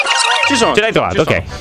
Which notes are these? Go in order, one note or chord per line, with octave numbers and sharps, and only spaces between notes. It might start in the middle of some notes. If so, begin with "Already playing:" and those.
A#5